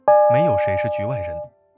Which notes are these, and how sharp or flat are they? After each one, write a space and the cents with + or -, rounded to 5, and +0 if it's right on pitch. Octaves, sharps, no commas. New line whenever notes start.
D5 +30 G#5 +0